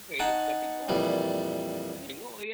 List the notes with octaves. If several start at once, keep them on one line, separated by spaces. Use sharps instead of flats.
D#4 F#5 G#5 A5 C#6
F2 A#2 E3 F3 G3